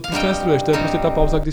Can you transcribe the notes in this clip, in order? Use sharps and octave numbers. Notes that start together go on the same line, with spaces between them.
F5
G2 G3 C4 D#4 G5
G2 G3 C4 D#4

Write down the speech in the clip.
prostě nestuduješ, to je prostě ta pauza, kdy